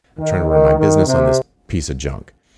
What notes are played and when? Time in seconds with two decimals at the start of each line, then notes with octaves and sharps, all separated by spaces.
0.19 D#3
0.48 D#3
0.77 D#3
1.06 C3